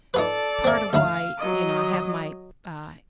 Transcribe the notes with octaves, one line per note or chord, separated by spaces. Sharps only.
D#4 F4 A4 B4 D5
C4 E5
D2 D#4 E4 F5
F#3 D#5